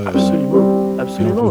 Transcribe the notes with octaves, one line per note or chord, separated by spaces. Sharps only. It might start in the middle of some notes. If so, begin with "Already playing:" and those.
G3 C4 G4
G3 C4 G4